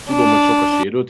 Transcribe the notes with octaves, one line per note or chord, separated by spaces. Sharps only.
D4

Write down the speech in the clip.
tudom, hogy sok a sérült,